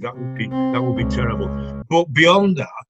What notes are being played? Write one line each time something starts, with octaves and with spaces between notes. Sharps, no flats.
C3
C4
C#2